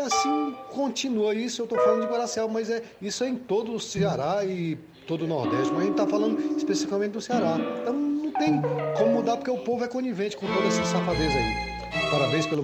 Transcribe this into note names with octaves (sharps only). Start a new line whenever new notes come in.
A4 G5 D6
B4 D#5
E3
D4 D#4 F4 F#4 C#5
A2 A#3 C#4 D#4
B3 C#4 D4 E4 D5
F#5
D3
A#4
D#5
C#5
C#4
F3 A3 E4
A#1 G#5 C7
D#3 E5 C#6